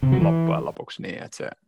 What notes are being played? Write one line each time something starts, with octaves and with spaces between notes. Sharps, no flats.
C3
F#3
E3